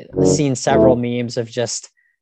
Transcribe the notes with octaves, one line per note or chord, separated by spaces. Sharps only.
F#1 F#2 D3
E2 B2 A3 E4